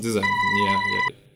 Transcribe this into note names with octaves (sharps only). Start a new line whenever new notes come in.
B5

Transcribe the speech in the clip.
дизайнер. Не, я,